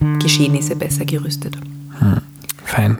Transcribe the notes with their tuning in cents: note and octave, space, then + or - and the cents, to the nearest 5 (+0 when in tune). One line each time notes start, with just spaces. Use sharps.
D3 +30
D3 -45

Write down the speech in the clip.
Geschehnisse besser gerüstet. Hm. Fein.